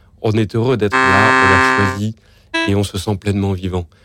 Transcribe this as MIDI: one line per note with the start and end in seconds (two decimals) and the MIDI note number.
0.93 1.93 48
2.54 2.66 64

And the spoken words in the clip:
on est heureux d'être là, on l'a choisi et on se sent pleinement vivant.